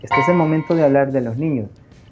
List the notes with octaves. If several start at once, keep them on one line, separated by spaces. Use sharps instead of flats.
F5 A#5 C6 B6 C#7